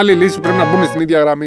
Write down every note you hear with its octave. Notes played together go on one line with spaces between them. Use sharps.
G2 G4
A#2 G3 B4 C#5 E5 G#5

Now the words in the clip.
άλλη λύση. Πρέπει να μπουν στην ίδια γραμμή.